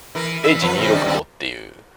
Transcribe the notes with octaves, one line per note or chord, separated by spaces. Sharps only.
E3 A#4
E3 E5
F3 B4
C3 E3 A3
D#3 G3 D4
G2 G3 C4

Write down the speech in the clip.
H265 っていう